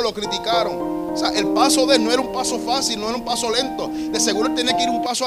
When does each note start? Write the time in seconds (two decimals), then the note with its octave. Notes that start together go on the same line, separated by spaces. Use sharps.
0.24 F3 A#4
0.52 F3 C5
0.80 D#4 C6
1.08 D#4
1.36 G3
1.63 G3
1.91 D#4 A#5
2.19 G3 A#5
2.47 A#3 C6
2.75 F3
3.02 A#3 A#5
3.30 F3 A#5
3.58 D#4 G5
3.86 D#4 A#5
4.14 A#3 C6
4.35 G5
4.41 D#4 A#5
4.69 F3 F5